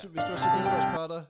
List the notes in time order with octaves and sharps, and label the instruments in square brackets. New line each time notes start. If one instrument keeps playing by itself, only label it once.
[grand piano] D4 [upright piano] F5
[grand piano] C3
[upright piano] A5
[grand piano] G3
[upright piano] G5
[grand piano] C3
[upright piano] G5